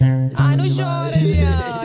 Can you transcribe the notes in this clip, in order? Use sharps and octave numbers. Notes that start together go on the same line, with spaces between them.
C3
C#3
D#3
E2